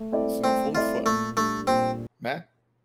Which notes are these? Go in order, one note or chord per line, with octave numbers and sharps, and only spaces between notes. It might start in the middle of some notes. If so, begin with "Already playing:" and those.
Already playing: A3
C4 E4 A4 D5
A3 C4
C4 E4 F4 A4 D5
A#2 A3
G3 A3 D4
A#2 C4